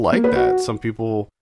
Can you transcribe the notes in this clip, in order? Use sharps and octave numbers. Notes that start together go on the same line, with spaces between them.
A#3
B4
F#4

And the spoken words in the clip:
like that. Some people